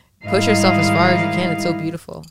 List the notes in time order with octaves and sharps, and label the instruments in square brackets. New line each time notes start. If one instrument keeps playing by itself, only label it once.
[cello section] G#2 D#3 G3 E4 D#5 F5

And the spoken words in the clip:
push yourself as far as you can. It's so beautiful.